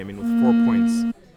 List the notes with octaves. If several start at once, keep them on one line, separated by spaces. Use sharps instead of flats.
A#3